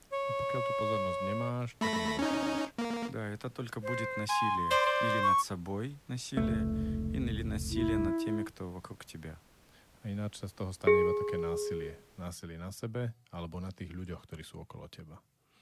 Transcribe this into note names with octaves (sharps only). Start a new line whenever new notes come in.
C#5
A3 B5 A#6
C#4 D#4
A#3
C5
G#5 C6
C5 D5
C5
C#6
F1 C#2 A3
E4
G#4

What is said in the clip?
No pokiaľ tú pozornosť nemáš, tak nemôžeš nič. Да, это только будет насилие. Или над собой насилие, или насилие над теми, кто вокруг тебя. A ináč sa z toho stane iba také násilie. Násilie na sebe alebo na tých ľuďoch, ktorí sú okolo teba.